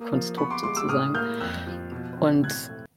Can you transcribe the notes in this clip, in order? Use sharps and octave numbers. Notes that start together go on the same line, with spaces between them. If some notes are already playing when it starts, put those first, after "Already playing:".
Already playing: A#3 D#6
F3
B3 B5 C#6
C6 D6
G#3 C6 D6
D6 E6
A2 D#6 F6
A#3 F6 G6
F2 E6 F#6
F3
B2
C4
A2 F#6 G#6
A3